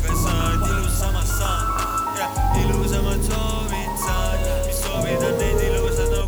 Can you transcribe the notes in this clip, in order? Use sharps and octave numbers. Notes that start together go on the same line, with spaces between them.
G#1 G2 E3 C#6
E6
F6
F6
E6
E6
C#6
E6
E6
A#5
G#5
G5
C#2 C3 G3 A#3 A#5
A#5
A#5
C#6
E5
C#5
G1 F2 C3 E3 A#3 E5
C5
A#4
G#4
A#4
A#4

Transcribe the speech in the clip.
ka saad ilus, samas saan. Ja ilusamad soovid saan, mis soovid on need ilusad, no